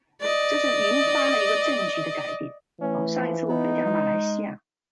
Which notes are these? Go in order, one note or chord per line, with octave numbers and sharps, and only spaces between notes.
D5 D#5
E3 A3 C#4
F3
B3 D#4
G#3